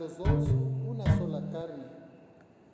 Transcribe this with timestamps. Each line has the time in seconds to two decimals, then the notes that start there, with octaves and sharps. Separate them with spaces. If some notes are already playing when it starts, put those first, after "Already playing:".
0.25 D3 D4
0.46 C3
1.06 D#3 G3